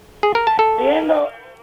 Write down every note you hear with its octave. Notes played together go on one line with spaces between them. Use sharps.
G#4
A#4
A5
A4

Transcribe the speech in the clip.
Viendo,